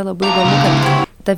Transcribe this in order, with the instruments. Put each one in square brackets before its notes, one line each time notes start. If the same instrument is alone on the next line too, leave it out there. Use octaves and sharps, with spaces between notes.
[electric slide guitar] G4 F5 A5 [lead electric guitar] A#5
[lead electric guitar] C#2 B2 [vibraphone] B3 D4
[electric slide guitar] E2 E3 [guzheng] E4
[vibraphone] G3 G4 F#5 [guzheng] C4 C#5 [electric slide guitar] E4